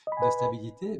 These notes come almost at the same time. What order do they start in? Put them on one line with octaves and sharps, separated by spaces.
D#5 B5 G#5 B4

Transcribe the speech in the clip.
de stabilité.